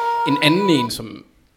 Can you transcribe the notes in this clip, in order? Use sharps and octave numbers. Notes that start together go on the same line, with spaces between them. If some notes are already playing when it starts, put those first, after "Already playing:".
Already playing: A#4
B4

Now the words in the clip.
en anden en, som,